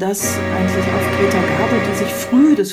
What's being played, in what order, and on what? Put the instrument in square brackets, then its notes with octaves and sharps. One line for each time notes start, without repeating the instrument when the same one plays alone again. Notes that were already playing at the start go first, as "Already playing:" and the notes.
[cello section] F#2 B2 A#3 D#4 G4 C#5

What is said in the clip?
dass eigentlich auf Greta Garbo, die sich früh, das